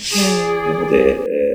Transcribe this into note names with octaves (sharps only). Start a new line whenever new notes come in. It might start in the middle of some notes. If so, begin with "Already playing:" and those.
G#4 D5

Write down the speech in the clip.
ええなので、